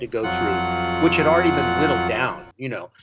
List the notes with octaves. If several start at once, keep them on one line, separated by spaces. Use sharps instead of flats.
F2 F#3 F4 F#5 F#6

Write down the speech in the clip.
to go through, which had already been whittled down, you know.